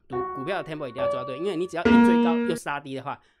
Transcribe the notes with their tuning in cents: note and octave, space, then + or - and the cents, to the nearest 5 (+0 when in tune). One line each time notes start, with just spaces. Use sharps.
F#4 +5
D5 -40
A#3 +20